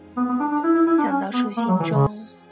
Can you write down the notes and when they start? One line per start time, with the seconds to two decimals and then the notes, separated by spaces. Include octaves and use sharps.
0.17 B3
0.29 B3
0.40 D4
0.51 D4
0.64 E4
0.75 E4
0.87 E4
0.98 D4
1.10 C#4
1.33 B3
1.57 A#3
1.68 F#3
1.80 E3
1.91 C#3